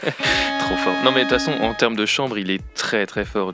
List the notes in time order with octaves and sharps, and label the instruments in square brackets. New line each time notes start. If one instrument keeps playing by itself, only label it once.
[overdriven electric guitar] C#4 [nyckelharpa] D#5 G#5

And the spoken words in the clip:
Trop fort. Non, mais de toute façon, en termes de chambre, il est très très fort.